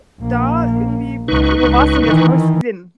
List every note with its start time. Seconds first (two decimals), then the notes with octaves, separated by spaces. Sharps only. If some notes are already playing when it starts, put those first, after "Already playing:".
0.20 A#1 A#3
1.28 C#2 D#4 B4 C#6
1.64 C#2
2.05 D#3 E3